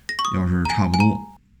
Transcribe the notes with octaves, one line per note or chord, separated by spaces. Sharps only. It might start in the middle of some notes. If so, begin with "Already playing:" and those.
A#6
C#6
D#6
A#5
G#5
G#5
A#5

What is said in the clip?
要是差不多，